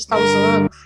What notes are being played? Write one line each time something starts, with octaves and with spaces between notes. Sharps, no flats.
G2 D3 A#4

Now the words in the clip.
está usando,